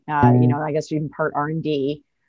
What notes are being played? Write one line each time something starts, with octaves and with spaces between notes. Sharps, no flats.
B2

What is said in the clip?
Uh, you know, I guess even part R and D